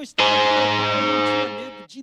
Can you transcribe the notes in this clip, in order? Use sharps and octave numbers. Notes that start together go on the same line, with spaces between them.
G#4 C5